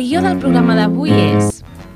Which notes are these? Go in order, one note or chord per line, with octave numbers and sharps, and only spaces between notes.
F#2
F2
G#2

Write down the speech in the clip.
guió del programa d'avui és